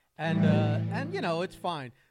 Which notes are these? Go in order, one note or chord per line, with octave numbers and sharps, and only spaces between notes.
A2 E3 G3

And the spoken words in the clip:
And uh, and you know it's fine.